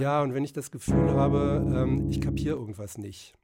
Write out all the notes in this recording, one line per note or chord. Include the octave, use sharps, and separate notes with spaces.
C#2 G2 C#3 E3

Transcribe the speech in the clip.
Ja, und wenn ich das Gefühl habe, ähm, ich kapiere irgendwas nicht.